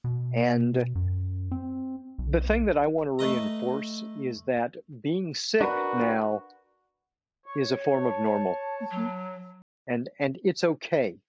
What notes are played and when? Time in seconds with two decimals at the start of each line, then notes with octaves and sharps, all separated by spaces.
0.04 B2
0.95 F#2
1.51 C4
2.19 B1
3.19 A3 B4 D#5 A#5
5.61 D4 F#4 A#4 B4
7.46 C#5
8.02 A5
8.91 F#3